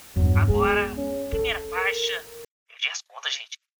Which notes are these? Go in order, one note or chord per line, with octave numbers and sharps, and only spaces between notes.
E2 G2 F#3
G#3 B3 G#4
C#4
F4 A4
A#4